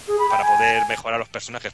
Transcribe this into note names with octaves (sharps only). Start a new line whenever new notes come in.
G#4
B5
G5
G#5